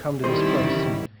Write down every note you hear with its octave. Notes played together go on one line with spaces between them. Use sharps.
D#3 G3 C4 E4 G#4 C5
E2 C#3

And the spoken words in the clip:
come to this place and,